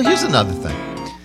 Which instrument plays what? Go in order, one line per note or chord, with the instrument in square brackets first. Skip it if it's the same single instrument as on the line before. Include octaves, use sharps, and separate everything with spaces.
[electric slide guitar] C3 B4 G5 [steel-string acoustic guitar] A#3 G4 [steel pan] E5 G#5
[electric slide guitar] C#3 F3 A#3 [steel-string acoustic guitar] E4
[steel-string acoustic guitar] A#5